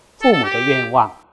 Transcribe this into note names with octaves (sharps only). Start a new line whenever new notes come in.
A4
A4
G4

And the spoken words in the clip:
父母的愿望